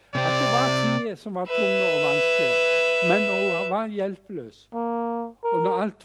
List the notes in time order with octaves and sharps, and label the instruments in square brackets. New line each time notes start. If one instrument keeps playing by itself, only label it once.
[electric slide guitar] C3 C4 [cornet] D5
[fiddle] B4 E5
[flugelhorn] A#3
A#4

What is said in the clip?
at det var tider som var tunge og vanskelige. Men hun var hjelpeløs, og når alt